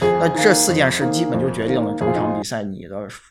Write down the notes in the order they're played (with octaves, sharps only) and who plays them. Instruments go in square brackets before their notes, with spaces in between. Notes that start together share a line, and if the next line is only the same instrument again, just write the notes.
[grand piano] F2 [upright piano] G#4
[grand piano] D#3 A#3
F2
D#3 A#3
F2
D#3 A#3
[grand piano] F2 [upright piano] G#4
[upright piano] F4
D#4
F4